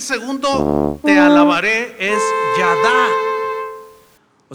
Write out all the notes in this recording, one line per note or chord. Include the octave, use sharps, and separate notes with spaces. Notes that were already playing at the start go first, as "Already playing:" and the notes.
D2
D4
A4 C5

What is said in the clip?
segundo, te alabaré, es Yadá. O